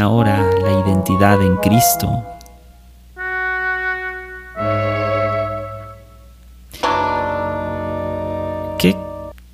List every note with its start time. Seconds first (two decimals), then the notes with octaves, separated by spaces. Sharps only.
0.16 C#4
0.38 A#4
0.63 C#5
0.83 E3
1.10 C#6
1.30 B4
1.57 G#3
1.73 F5
1.94 E3
3.19 F#4
4.57 G#2 C#5 E5
6.83 F#1 E3 F#3 D4 D#4 D5